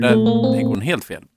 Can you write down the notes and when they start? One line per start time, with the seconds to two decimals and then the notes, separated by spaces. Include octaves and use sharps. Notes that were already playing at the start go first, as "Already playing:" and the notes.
Already playing: A#2
0.09 A3
0.26 A#3
0.44 C4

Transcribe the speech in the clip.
Där tänker hon helt fel.